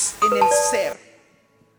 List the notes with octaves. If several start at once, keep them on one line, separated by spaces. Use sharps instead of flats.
D#6
B4
A5
D5